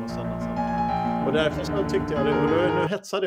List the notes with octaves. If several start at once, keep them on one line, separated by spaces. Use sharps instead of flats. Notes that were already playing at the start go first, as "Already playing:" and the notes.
Already playing: A#2
A#1
A#1
A#2
A#2 G#5
G#5
A#1
G#5
A#1 G5
A#2
D3
D#2
D#2
D3
D3
D#2
D#2 G#4
D3 A#4
G#2 G#4
G#4
D#3
A#4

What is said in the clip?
vara sanna samtidigt. Och mm. därför så tyckte jag det, och då, nu hetsade